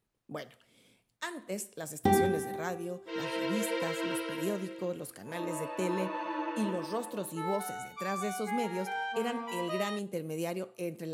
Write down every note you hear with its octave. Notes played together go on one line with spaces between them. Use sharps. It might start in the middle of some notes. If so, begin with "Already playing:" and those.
G4
E4 A#4 C5
D#4 E4 B4 C#5 A5
A4
F#5
D6
F#5
G#4
A#4
G5
A#3
B5
D#5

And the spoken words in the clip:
Bueno, antes las estaciones de radio, las revistas, los periódicos, los canales de tele y los rostros y voces detrás de esos medios eran el gran intermediario entre el